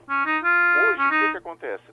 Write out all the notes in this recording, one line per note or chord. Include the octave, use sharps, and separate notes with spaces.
C#4
D#4
F4
C#4
D#4